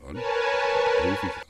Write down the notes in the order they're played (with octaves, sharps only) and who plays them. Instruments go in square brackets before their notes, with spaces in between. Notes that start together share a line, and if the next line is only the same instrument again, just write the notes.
[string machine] A#4 B4 C#5 G#5 A5